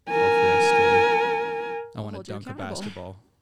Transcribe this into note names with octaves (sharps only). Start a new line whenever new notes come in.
A#4 G#5